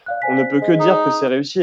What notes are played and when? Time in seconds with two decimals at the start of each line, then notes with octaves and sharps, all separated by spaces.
0.06 D5 F5 F#6
0.22 C5 G#5 B6
0.62 G#3
0.80 D#4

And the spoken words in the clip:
on ne peut que dire que c'est réussi.